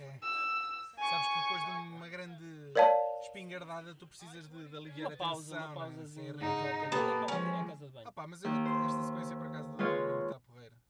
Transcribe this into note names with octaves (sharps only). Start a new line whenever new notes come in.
E6
G#5 C#6
A#4 C#5 D5 F5 A5
G#2 D#4
A#3 B3 G4 A4 B4 A5
F3 G#3 C#4
D#2
C5
G#3 F4 B4 C#5 F5